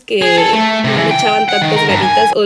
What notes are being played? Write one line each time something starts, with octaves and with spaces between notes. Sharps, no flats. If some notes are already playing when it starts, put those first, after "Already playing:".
G#4
A4
A3
C3
E3
G5
F#5
D#3
A#4
G2
G#5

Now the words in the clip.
que no le echaban tantas ganitas o